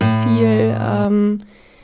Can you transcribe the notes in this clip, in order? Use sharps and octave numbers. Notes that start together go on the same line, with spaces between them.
A2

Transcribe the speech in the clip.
viel ähm,